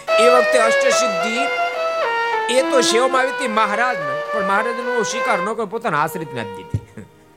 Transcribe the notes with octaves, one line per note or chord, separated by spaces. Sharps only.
E5
D#5
C#5
E5
F5
E5
A#4
A4
E4
F4
B4
C5
C#5
D5
D5
C5
B4
C5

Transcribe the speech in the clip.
એ વખતે અષ્ટસિદ્ધિ, એ તો સેવામાં આવી હતી, મહારાજ નહીં. પણ મહારાજનો સ્વીકાર ન કર્યો, પોતાના આશ્રિતને આપી દીધી.